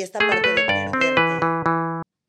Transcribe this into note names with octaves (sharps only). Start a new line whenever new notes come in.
A3 G#4
A4
A3 B4
C#5
G2 D5
C4
C5
E3 B4
E3
E3